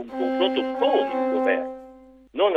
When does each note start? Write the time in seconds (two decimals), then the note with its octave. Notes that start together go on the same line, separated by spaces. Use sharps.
0.11 C4
0.78 C#4
1.11 C4